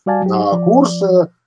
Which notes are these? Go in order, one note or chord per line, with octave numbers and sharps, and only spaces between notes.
G3 F#4 D5 F5 G#5 A5
F#3 G4
F3 D5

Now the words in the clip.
э, курсы